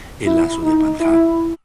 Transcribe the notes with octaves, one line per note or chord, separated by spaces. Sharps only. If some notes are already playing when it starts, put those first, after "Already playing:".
E4
D#4
E4